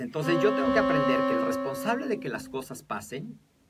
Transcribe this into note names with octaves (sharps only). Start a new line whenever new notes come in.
C4 C#5